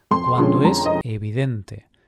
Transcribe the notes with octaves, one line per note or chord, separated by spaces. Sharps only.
F2 C6
D3 F3 G#3 C#4 C6
F2 A#5
D#5